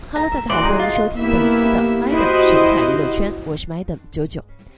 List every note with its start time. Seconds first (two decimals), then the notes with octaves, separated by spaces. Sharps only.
0.16 A#5
0.32 E5
0.50 E3 F#4 D5 C6
0.62 D#4 G#4
0.79 F4
1.17 A#3 B3 E4 G4 E5
2.11 E4 F#4 G4 C5 D#5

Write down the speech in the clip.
Hello，大家好，欢迎收听本期的 Madam 神侃娱乐圈，我是 Madam 九九。